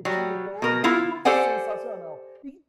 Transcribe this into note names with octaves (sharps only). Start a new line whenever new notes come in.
F#3 G3
B2 A#4
B3 E4 F4
G4 A4 C5 D5 F#5 G#5